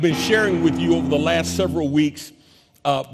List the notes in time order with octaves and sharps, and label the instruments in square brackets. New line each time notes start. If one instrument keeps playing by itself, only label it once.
[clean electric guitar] F2 C4 E4 A#4 G5 G#5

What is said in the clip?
been sharing with you over the last several weeks uh,